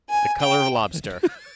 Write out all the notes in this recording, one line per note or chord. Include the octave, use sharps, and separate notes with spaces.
G#5
G5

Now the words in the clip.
the color of a lobster.